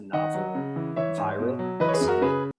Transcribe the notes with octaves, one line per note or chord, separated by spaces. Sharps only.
D#3 D#5 F#5
F#3
C#3
E3
E3 C#5 E5
G#2
B2
F#3
E3 B4 D#5
C#5
G#4 B4
F#2
F#4 A#4
C#3 G#4 B4